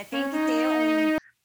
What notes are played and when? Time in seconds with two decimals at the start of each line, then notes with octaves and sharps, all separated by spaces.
0.12 C#4
0.31 D#4